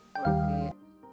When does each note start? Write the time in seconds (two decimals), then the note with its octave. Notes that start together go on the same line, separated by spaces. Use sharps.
0.15 G5
0.25 D#2 D#3 G3 F5